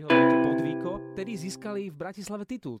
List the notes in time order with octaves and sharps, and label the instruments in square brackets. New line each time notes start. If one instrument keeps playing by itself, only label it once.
[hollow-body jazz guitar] C3 E4 B4